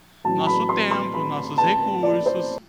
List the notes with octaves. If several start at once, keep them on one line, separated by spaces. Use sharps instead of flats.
A1 A2 F#3 A5
B5
C6
C6
B5
A5
D5
C5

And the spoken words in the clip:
nosso tempo, nossos recursos.